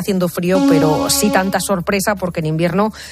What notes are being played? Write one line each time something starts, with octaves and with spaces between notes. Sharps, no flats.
C#4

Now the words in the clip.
haciendo frío, pero sí tanta sorpresa porque en invierno